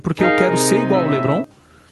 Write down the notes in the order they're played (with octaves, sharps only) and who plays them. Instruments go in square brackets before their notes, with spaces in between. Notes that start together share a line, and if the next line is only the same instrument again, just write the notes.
[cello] D#4 F5 [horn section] G#4 A#4
[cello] C3 D#4
[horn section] A2 C#3 E5